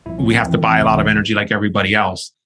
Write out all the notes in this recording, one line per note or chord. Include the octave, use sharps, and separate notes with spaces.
C2 A#2 F3 E4
C#4
C4
F2 E3 C4
C#2 C3 E3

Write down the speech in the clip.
We have to buy a lot of energy like everybody else.